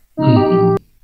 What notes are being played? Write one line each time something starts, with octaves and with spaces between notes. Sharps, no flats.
D#4
G4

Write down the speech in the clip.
mmm,